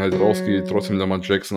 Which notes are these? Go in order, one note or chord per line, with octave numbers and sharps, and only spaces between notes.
F#3